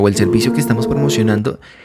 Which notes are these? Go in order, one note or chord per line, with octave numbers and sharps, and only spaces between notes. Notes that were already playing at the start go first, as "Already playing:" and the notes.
F2 C#3 F3 G#3 A3
A#3
A#3
A3
G#2 F3 G#3 A3